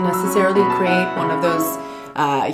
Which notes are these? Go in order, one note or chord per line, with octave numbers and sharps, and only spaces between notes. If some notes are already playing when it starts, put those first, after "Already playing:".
Already playing: F#3 B5
E6
C#4
C#6
B2 B5
A5
E4 F#5
C#3 B5
E6
E4 C#6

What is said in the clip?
necessarily create one of those. Uh,